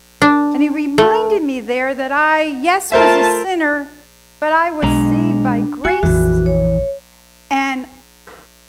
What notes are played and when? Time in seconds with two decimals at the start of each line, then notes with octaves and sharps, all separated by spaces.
0.22 D4
0.98 A3
2.92 A3 F4 A#4 C5 E5 A5
4.82 B1 B2 G#3 D4 A#5
5.85 A#3 F#4 G#5
6.03 A#1 F2 E3 F#4
6.46 C#5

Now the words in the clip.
And he reminded me there that I, yes, was a sinner, but I was saved by grace. And